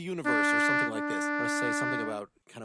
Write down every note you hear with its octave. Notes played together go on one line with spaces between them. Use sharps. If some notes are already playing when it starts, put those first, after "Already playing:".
D4
D4